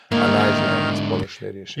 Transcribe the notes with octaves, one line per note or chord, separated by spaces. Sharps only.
G#2 D3 D#3 A#3 E4 D#5 F6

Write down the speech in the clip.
a nájsť nejaké spoločné riešenie.